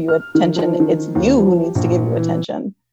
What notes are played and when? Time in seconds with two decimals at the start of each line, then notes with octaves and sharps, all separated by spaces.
0.08 F6
0.35 D#3
0.56 F3
0.80 D#3
1.15 D#2
1.38 F3
1.63 G4
1.75 A#1
2.16 E3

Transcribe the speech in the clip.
you attention it's you who needs to give you attention